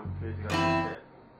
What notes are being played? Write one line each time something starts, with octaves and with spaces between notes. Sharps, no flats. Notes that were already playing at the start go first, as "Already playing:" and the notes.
F#1
E2 C4 E4